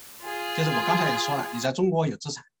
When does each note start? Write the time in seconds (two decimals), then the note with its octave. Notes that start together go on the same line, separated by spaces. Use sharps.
0.24 F4 G#4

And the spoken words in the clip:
就是我刚才也说了，你在中国有资产，